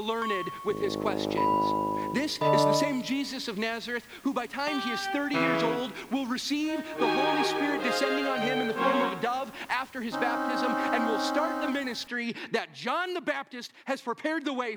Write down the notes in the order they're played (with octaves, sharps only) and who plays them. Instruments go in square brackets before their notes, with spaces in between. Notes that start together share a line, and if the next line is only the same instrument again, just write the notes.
[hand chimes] C#6
[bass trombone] G#1
[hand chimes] B5
[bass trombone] D3 [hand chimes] D#5 B5
[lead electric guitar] G4
[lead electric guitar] C#3 [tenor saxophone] E3
[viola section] D#4
D#3 D#4 F#4 G4 G#5
G#4 C5 D#5 F5
D3 G5
F#3 A#3 C#4 C5 C#5
[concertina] C4 C#4 D#4